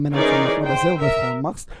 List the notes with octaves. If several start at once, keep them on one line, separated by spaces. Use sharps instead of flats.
E3 C#4 D#4 G#4 A#4 D5
C5 G5
A#4 E5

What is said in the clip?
Männern zu machen, aber es selber bei Frauen machst.